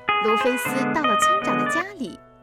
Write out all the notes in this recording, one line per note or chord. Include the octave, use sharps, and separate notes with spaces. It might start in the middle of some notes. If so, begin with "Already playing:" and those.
G#4
G#4
C5
B4
D3 G#3 B3 C5
D#5
D#5
D3 G#3 B3 D#5
D5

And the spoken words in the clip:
卢菲斯到了村长的家里，